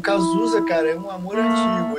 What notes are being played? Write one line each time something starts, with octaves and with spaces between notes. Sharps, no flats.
E4
A3 A#3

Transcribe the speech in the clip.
Cazuza, cara, é um amor antigo.